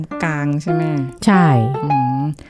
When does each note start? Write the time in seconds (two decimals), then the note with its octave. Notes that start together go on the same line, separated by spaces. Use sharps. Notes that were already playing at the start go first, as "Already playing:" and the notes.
0.11 D4
0.68 F4
1.34 G4
1.74 A4
1.90 G#5